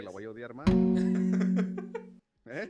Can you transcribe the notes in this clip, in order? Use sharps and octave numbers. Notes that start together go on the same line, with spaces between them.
F#3 A#3